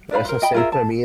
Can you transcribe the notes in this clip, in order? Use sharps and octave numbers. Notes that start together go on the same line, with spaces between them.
D4 B4 F5 B5
A#4 C5
D#5 G5 B5
F4 G#4 A#4 E5
A5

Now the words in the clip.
Essa série para mim